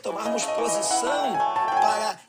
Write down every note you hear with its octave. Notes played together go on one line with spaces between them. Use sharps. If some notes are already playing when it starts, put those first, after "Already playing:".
E3
C#3 D#5
A3
D#5
E3
D#5
C#3
E4 F#5
A3
G5
F#3
G#5
A3
F#3 A5
G5
F#3
G#5
A3